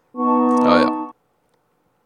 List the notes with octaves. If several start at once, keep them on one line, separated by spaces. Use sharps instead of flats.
B3 D#4 A5 C#6